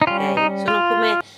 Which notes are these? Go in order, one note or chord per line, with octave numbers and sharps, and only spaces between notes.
D#4
G3 C#4 F4
D#4
F4